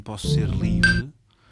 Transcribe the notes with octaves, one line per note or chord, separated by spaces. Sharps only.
C#2 D3 F3
A#1 F#2 C3
D#1 A#1 F3
G6